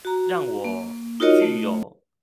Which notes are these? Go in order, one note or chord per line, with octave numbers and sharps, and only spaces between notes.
F#4 A#5
A#3
D#4 F4 F#4 A#4 C#5 D#5
A3